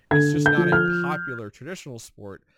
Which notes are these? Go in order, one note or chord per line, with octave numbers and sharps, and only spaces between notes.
D3 G#6
D3
G6
F3
F6